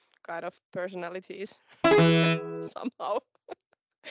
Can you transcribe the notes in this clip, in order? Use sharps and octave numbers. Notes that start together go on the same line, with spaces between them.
E4
G#4
E3